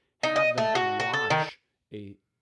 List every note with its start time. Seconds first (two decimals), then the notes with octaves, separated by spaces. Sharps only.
0.23 D#4
0.36 D#5
0.58 A3
0.75 F#4
1.00 F#4
1.13 A4
1.30 D#3